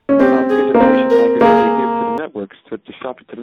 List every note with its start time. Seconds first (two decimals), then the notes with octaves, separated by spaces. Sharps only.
0.09 C#4
0.20 C4 G4
0.50 G#4
0.74 A#3
0.80 C4
1.11 A#4
1.41 A#3 G#4